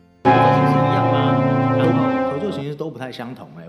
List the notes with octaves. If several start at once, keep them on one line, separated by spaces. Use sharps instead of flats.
F#2 A#2 D3 C4 G#5